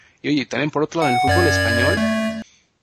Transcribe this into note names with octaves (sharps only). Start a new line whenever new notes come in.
F#5
F#2 D5 G#6
A3